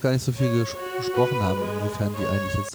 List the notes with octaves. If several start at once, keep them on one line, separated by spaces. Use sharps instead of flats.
C#5
F#4
B4
G#3
C#5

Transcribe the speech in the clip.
gar nicht so viel ges gesprochen haben, inwiefern die eigentlich jetzt